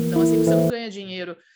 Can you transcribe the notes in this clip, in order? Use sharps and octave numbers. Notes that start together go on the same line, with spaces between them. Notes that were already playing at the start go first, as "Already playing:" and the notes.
Already playing: E3 A#3 A#4
E4 A#4
A4
E3 C5 E5